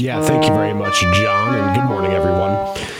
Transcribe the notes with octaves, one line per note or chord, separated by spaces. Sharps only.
D#3
D5
C#4
G3